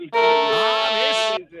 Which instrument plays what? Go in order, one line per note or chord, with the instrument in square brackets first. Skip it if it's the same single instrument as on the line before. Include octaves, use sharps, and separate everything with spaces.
[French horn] A3 [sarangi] A#4
[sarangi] A4